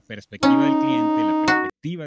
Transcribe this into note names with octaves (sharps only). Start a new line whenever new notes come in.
C#4 D#4
F#4